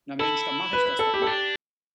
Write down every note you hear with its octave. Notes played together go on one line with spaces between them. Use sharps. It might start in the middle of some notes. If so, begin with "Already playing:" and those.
E4 A4
B4
B4
A4
G4
A4
D4 G4